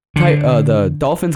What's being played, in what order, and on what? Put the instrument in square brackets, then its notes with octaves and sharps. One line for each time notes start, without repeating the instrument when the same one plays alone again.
[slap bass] D3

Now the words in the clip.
uh, the Dolphins